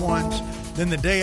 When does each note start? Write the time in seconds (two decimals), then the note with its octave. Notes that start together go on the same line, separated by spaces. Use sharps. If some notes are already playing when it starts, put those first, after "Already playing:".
Already playing: E3
0.08 F#2 A3